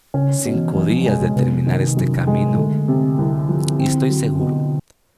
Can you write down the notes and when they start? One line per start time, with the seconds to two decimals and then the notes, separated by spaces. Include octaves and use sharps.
0.14 C#3 C#4
0.45 B2
0.55 E3
0.75 B1 E3
0.91 F3
1.06 C3 G#3
1.21 C3
1.36 C3 B3
1.67 D#3
1.97 F#2
2.27 G#3
2.57 D3 A3
2.88 C3
3.19 C2
3.49 F3
3.79 C4
4.09 F#3
4.39 B2